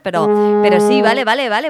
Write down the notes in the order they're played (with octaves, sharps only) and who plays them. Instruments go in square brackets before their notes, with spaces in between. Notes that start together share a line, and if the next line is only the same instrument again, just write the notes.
[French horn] G#3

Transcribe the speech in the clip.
Pero, pero sí, vale, vale, vale.